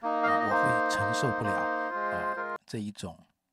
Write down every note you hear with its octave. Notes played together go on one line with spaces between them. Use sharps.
A#3 D#4
F5
D#5
D#5
A#3 D#4 C5
A#3 D#4
A#3 D#4 C5
G#3 F4
G#3 F4 A#4